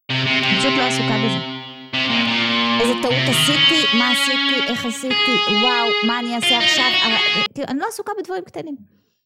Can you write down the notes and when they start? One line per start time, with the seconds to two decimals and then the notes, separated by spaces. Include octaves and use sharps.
0.10 C3
0.27 C3
0.43 C3
1.93 C3
2.09 A#2
2.27 A#2
3.11 C3
3.33 D#3
3.55 C#4
5.11 G#4
6.43 F4
6.61 D#4
6.78 F#4
6.94 F#4
7.11 G#4